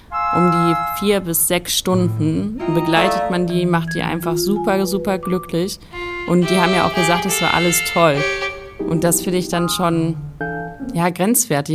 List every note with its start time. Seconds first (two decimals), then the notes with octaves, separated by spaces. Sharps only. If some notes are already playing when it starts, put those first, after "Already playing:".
0.12 F5 G#5 C6 E6
1.90 A2
2.60 E4 F4 D#5 G5 A#5
2.96 A3 D5 F5 E6
3.50 E3
3.88 G#6
4.23 F4
4.56 G#5
4.83 B4
5.23 D6
5.92 F4
6.42 G4 E5
6.93 G4 G#4
7.28 A4 F5
8.15 G4 C#5
8.79 F#3 B3 D#4 E4 G4 G#4
9.52 G#5 C6 D#6 F6
9.90 E2 D3
10.41 E3 D4 A4 F5 G#5 G6
10.80 A#3 C4 C#4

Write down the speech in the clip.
um die vier bis sechs Stunden begleitet man die, macht die einfach super, super glücklich. Und die haben ja auch gesagt, es war alles toll. Und das finde ich dann schon, ja, grenzwertig.